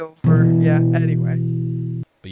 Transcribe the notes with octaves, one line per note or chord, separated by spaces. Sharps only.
B2 E3